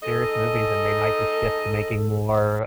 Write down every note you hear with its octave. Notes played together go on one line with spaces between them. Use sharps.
G#2 A4 D#5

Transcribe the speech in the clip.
serious movies, and they might just shift to making more